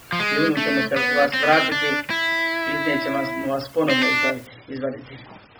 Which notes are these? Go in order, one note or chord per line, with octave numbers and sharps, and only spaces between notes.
F3
G#3
A3
B3
C4
B3
C4
D4
E4
C4
D4